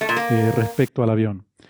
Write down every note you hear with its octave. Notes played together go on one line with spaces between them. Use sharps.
A3
A#2
A#3